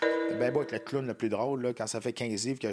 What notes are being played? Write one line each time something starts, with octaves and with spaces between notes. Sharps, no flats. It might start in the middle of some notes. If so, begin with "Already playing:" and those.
E4 A#4 B4 D5 D#5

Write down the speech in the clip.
c'est. bien beau être le clown le plus drôle, là, quand ça fait 15 livres que